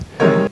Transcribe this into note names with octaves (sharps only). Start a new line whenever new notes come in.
C3 D#3 G#3 A#4 C#5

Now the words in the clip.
Mhm.